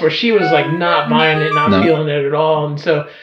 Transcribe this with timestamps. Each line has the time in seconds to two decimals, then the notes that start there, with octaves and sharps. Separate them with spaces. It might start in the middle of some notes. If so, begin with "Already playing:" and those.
0.28 A4
0.41 F#5
0.59 E4
0.85 D5
1.05 A#3
1.18 G5
1.34 G#4
1.51 D6
1.67 G4
1.81 F5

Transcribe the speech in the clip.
Where she was like not buying it, not No. feeling it at all, and so